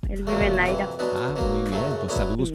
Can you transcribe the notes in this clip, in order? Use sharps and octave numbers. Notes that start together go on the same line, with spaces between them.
A#2 F#3 A3
F2 C3 E3
B2 F#3 B3 D4
B2 F#3 A#3
F#2 C#3 F#3 A3
D3 F#3 B3 E4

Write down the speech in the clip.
Él vive en Idaho. Ah, muy bien. Pues saludos Sí.